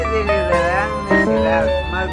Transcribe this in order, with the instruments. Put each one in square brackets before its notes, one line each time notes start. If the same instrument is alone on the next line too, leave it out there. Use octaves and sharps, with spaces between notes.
[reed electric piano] D6
D#5
C5
[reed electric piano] G3 D#4 E4 [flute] A#6
[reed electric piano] A3 [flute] C#5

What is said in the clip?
heredarán necedad, mas